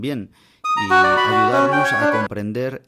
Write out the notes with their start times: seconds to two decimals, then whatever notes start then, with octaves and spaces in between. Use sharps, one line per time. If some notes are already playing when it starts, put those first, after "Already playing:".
0.65 D#6
0.77 A#5
0.90 F#4
1.04 D5
1.17 B5
1.31 F#4
1.52 C#4
1.72 G5
1.84 C#5
2.01 D4
2.13 B4